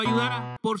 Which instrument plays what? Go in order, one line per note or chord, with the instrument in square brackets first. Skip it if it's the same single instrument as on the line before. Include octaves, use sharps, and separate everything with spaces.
[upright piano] B2 B5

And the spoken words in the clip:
ayudara por